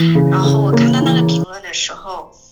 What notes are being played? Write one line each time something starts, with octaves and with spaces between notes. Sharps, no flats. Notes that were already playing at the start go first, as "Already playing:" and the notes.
Already playing: E3
C#3
C#3
A#3
E3